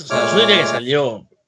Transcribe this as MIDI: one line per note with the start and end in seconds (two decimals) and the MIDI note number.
0.10 0.77 46
0.10 0.77 56
0.10 0.77 57
0.10 0.77 73
0.10 0.77 86
0.10 0.77 89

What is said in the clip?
O sea, yo diría que salió